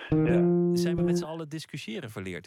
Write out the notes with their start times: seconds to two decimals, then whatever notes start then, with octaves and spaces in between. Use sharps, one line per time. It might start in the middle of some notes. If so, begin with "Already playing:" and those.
0.12 D#3
0.29 F3
0.98 F3